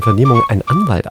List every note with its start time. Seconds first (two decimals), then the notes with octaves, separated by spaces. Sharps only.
0.01 D6
0.25 D6
0.34 C#6
0.67 D6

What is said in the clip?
Vernehmung ein Anwalt